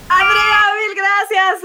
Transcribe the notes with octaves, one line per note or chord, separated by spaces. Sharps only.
D6 F6 D7 F7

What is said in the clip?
Andrea, mil gracias.